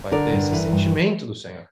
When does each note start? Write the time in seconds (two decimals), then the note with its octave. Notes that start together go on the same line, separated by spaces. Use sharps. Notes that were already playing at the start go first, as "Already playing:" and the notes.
0.11 D3 A#4 D5
0.31 G2
0.52 E3
0.72 G2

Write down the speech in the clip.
Vai ter esse sentimento do Senhor.